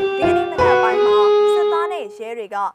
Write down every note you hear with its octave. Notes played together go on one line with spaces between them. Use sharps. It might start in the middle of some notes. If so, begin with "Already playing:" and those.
Already playing: G4
F4
F#4 B4
G#4